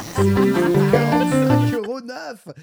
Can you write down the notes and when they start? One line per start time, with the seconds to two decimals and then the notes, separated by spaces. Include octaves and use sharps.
0.18 G2 G3
0.37 C3 G3
0.55 D3 F3
0.74 D3 G3
0.93 D3 A#3
1.12 F3 D4
1.31 D3 C4
1.50 A#2 D4